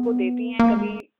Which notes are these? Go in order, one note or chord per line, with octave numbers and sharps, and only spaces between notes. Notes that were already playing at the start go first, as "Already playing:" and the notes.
Already playing: B3
A#3
G#3